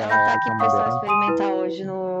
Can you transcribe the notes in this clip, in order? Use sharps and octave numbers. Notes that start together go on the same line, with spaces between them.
G5 B5 G6 A#6
C#5 F5 F#5 C#6 D#6
G#5 C6 D#6 D#7
E4 B4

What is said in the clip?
Ela tá é aqui pro pessoal experimentar hoje no.